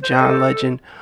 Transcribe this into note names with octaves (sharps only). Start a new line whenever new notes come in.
C5
D#5
A4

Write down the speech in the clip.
John Legend,